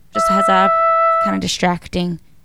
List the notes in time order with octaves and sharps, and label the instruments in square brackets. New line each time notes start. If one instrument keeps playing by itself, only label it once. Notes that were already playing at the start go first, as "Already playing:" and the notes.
[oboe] E5